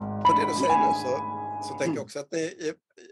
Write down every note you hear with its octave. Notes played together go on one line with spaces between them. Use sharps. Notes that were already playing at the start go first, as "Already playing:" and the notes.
Already playing: G#1 G#2
B5
G#5